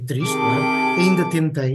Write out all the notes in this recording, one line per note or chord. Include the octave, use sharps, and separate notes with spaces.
C3 D#3 G4 G#4 A5 D6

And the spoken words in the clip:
triste, claro. Ainda tentei,